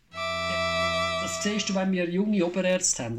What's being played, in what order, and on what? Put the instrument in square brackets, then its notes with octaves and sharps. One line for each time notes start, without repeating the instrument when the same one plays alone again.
[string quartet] F2 E5 D6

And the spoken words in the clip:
äh, äh, das siehst du, wenn wir junge Oberärzte haben.